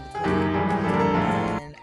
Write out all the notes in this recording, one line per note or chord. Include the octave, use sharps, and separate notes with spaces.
G#4
F#2 D#3 F#3 A#3 G4
G#2 E3 G3 G#4
F2 D3 G3 A#3 A4
A#4
A4
A2 F3 G#3 F4